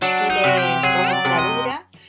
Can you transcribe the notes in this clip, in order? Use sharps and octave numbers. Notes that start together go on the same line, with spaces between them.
F#3 D4
D#4
C3 F#4
G4
F#3 G#4
D5
C3
D#5